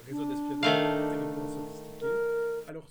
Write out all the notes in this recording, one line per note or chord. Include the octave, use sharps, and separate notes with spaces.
D4
D#3 A3 F5
A#4